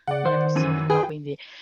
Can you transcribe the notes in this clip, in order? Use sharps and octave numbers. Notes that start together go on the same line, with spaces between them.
C#3 D5 F#5
D#3 C5
F#2 E3 D#7
G#4 B4 G5